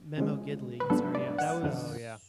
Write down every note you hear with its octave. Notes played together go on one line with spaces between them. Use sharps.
C#3 F3 G#3
B4
G#2 F#3 B3 D4 A4
D5
F#5
F2 D3 F3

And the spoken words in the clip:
Memo Gidley. I'm sorry. Yes, That was Oh, yeah.